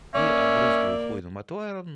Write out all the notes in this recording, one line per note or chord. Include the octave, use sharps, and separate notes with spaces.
A#3 C#4 D5 E5